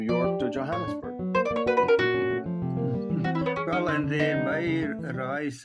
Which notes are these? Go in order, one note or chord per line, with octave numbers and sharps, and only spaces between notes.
F3 D5
G4
D4
A3
A2 C#5
D4
B3
F#3
A#3 C5
D5
A#3
C#5
F#4 B4
B4
C#4
A#4
A#2 F#4
C#4
A3
F3
C3
A#3
G3
E3
C4 F#4
E4
B3 C#5
C#4 G#4
C#4 D#4
D3 C4
D3
B3 D#4
G3
C#3
C#3
A3
E3
G3